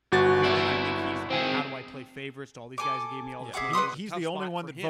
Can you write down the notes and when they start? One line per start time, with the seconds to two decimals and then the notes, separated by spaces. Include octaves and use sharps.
0.12 G1 F#4 A6
0.44 E4 D5
1.30 C4 G#4
2.78 A4 G#5 D6
3.54 G#4 E5 F#5 D6
3.73 B4 F#5 C6 D#6